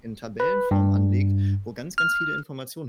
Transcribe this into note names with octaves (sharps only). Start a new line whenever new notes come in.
B4
G2
F6